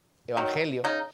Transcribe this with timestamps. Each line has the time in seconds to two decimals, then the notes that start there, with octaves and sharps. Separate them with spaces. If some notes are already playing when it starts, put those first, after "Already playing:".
0.37 D#3 F#3
0.84 C#3 D#4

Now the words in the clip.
Evangelio